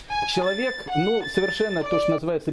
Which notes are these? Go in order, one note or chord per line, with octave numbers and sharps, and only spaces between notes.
G#5
A6
F#5
A6
D5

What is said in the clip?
Человек, ну, совершенно то, что называется